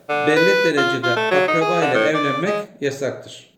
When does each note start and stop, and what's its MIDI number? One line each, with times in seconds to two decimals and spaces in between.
0.09 0.36 50
0.36 0.68 71
0.77 0.94 65
1.03 1.16 65
1.16 1.28 57
1.31 1.43 54
1.48 1.60 63
1.61 1.77 68
1.82 1.90 50
1.94 2.06 45
2.14 2.40 74
2.46 2.58 56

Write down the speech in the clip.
belli derecede akraba ile evlenmek yasaktır.